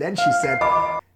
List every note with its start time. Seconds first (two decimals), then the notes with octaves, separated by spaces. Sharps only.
0.18 F5
0.43 C7
0.61 D#5 B5 D6